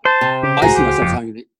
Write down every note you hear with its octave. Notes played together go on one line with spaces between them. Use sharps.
C5 A5
C3
C#3 G4
C#2 A2 F#4 G#4 A#5
C#2 G4
F#1 F2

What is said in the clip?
I see myself as having an